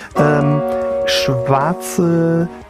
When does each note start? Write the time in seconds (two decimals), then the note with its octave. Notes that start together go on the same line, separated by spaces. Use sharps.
0.15 A#3 F#4 C#5 E5